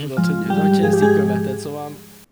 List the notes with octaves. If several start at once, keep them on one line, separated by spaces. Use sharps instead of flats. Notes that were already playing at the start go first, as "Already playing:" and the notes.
G#2 F3 G#3 F4
G3 G4
G#2 F3 G#3 G#4
G4
G#3 G#4